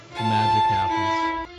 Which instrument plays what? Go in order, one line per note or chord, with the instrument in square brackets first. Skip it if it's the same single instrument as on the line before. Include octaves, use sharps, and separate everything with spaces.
[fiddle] F4 A5
E4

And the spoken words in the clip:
the magic happens.